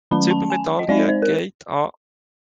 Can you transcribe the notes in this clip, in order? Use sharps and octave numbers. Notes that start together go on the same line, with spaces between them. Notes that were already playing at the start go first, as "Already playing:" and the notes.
D#3 F#3 A3 C#4 B5
A5
G#5
D#5
G#3 C4 D#4 D5
C5
A#4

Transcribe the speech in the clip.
Silbermedaille geht an